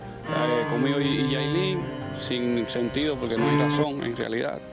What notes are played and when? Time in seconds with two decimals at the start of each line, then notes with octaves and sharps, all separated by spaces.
0.25 D#3
0.63 D3
1.80 C3
3.36 D3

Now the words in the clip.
eh, conmigo y, y Yailin, sin sentido porque no hay razón en realidad.